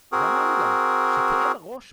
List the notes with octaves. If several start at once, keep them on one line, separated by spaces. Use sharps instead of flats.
C4 F#4 G#4 A#4